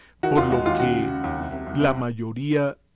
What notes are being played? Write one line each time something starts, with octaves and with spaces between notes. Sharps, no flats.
D#3 F#4
D#2 F4
G#3 F#4
D#2 F4
C#3 F#4
C#3
C#3
D#2
C2
C3
C2
C3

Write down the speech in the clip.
por lo que la mayoría